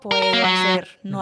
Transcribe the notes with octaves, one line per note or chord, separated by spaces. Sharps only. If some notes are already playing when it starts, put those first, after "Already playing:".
A#4
A#4
A#3
F#3